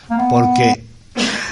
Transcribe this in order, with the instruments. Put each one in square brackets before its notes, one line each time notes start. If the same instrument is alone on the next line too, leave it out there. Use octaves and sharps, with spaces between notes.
[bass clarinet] A#3
B3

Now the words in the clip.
porque